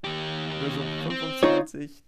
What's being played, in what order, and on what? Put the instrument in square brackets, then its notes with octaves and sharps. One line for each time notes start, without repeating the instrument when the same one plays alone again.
[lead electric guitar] D#2 G4
C4
[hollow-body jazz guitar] D#4 F4 C#5